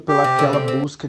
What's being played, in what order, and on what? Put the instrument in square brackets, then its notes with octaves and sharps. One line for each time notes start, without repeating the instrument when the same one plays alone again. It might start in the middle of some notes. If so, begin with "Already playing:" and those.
[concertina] G4
[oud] C3
D3
C4
C4